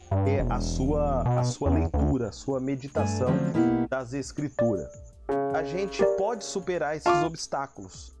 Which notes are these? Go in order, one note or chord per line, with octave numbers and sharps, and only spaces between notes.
G2
E1
B2
E2
D2
G2 A3 D4 G4 G#5
D3 F3 F#3 A3 C4 C#4
B2 A#3 E4 G4 D5 F#5
D5
C#3
G4 A#4 D5
F4 A5 C#6 D6